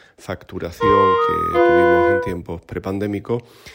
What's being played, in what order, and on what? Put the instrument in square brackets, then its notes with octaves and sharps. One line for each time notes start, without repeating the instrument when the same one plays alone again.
[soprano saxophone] A#4 [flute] C6
[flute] D#6
[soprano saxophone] F4 [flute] B4